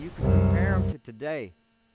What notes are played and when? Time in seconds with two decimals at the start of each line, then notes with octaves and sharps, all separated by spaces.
0.19 C2 F#2